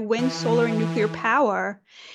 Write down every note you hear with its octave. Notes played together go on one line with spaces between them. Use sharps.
E3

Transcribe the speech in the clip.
wind, solar, and nuclear power.